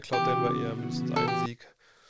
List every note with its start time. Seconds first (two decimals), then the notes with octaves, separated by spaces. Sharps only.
0.13 C#3 E3 B3 F#4 G4
1.16 A4
1.28 G4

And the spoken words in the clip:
Cloud Denver eher mindestens einen Sieg